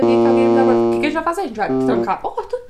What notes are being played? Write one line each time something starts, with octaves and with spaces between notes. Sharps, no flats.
A#2
C3
A#2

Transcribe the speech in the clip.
ali, que alguém. O que, que a gente vai fazer? A gente vai trancar a porta?